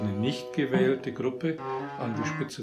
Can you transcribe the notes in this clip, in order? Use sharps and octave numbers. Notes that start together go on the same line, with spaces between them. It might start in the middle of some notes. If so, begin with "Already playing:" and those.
Already playing: B2 G#3
F3 G3
C3
C#3
C#3
D3
D#3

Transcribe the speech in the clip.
eine nicht gewählte Gruppe an die Spitze